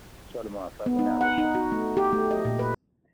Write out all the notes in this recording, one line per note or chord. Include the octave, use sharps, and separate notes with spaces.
B3
D#4
F#5
D#4
F#4
A3
G4
A3
D#5
A#2
B4